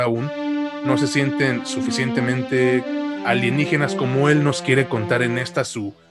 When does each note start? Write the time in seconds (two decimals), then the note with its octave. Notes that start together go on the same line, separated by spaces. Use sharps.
0.14 D4
0.80 D4
1.13 D4
1.46 C4
1.80 A#3
2.13 C4
2.80 D4
3.14 G3
3.47 F3
3.79 G3
4.13 F3